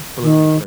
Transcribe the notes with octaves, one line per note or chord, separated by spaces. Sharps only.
D#3